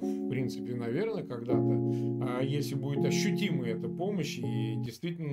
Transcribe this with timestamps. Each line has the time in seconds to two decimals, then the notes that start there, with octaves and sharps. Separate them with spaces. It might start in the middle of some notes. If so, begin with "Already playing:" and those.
0.02 G#3 C#4 F#4
1.49 B2 A3 C#4 F4 G#4
2.96 C#3 F3 A3 F4 G#4
4.43 B2 A3 C#4 G#4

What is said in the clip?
в принципе, наверное, когда-то, а если будет ощутимая эта помощь, и действительно